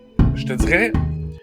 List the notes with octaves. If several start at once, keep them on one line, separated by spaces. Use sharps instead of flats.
C#3 A3
E4
D#2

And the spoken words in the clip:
je te dirais,